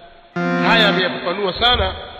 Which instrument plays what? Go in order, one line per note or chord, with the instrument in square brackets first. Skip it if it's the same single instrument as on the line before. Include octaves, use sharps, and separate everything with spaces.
[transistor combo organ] F3 [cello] B3 C4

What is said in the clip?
Haya ameyafafanua sana